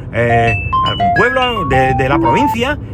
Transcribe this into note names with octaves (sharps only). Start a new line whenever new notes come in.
F5
E7
C6
F#7
F5
G#6
F7
C#6
G5
E4
A#5
A5